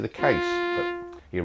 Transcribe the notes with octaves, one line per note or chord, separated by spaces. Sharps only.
F4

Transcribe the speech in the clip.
the case, but he'll